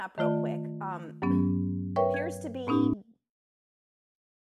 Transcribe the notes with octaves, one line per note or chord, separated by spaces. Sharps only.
D#3 A3 F4 D5
G2 F#3 B3 C#4
A#4 B4 C#5 E5 G5 C#6
G#6
A2 B3 C#4 D#4 G4